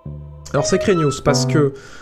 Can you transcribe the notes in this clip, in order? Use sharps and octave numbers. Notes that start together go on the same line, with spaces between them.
D2
D#5
E6
C3 B3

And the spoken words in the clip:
Alors c'est news parce que